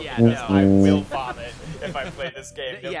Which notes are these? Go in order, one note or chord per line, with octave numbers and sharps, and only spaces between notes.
A#2
G2